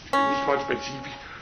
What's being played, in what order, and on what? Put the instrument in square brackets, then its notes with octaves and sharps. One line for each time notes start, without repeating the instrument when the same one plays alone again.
[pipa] C#4